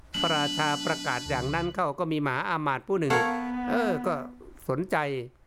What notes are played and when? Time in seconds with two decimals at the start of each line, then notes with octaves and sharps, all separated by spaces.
0.14 F#3 A3 B3 D4 B4 F#7
1.26 C#2 F3
3.10 B3 A4 A#4 C#5 F5 F#5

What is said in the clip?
พระราชาประกาศอย่างนั้นเข้าก็มีหมาอามาตผู้หนึ่งเออ ก็สนใจ